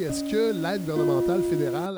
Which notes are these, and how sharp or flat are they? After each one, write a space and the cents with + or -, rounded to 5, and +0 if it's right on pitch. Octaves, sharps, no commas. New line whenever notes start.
C#4 +30 D#5 -20
B3 +0 F4 +0 D#5 +0